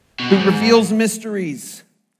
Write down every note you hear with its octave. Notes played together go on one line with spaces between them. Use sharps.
B2
E2
G#2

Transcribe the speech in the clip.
who reveals mysteries,